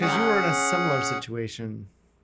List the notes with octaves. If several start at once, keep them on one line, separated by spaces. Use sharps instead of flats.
C#4 G#4 F#5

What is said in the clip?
because you were in a similar situation.